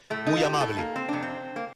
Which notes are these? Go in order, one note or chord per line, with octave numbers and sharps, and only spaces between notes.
A2 A3
D#4
F4
G4
A2 A4
A#3
C4
F2 C3 D4
C4
A#3